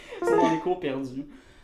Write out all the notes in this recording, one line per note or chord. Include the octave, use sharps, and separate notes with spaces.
F4
A#4
G#4
A5